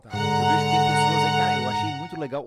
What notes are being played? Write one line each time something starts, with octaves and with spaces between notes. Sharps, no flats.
G#2 D3 F#5 A#5